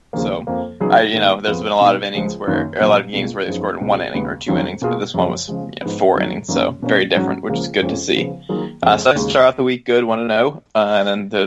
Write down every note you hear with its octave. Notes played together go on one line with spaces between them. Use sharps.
D#2 C#3 F3 A#3
F2 F3 A#3
C#3 F#3 B3 D#4 G#4
G#2 D#3 A#3
F2 F3 B3 F4 G#4
B2 G#3 D#4
C#2 C#3 F3 G#3
F#2 D#3 F#3 A#3
A#2 F#3 B3
C#2 B2 A#3
F#2 F3 B3 D#4 G#4
C#2 B2 G#3
D#2 C#3 G#3 B3
F2 D#3 F#3 C#4 F4
B2 A#3 F4 G#4
F#2 C#3 F3
C#3 F3 G#3
G#2 F3 B3
F2 D#3 F#3
F#2 D#3 A#3 C#4
B2 A#3 C#4
G#2 F#3 C#4 F#4
C#2 C#3 F3 A#3
F2 F3 G#3 C#4 F4
C#3 F3 B3
D#3 F#3 A#3 F4 G#4
F2 C#3 G#3
D#2 C#3 G#3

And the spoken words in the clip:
So, I you know, there's been a lot of innings where, a lot of games where they scored in one inning or two innings, but this one was you know, four innings, so very different, which is good to see. Uh, so let's start off the week good, one to zero, uh, and then the